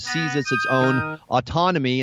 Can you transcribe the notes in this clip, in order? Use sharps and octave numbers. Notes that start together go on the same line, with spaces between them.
B3 A#6
D#6 G6
D#3 A#4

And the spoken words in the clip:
seizes its own autonomy